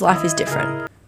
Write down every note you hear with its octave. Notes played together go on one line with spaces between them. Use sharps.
D#3 E3 E4 D#5
A2 C#3 G#4 A#4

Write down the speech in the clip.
life is different.